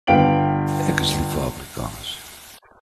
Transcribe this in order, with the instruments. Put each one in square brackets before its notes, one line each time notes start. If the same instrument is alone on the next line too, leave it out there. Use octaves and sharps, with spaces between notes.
[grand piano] G1 B3 F5 G5 D7 F#7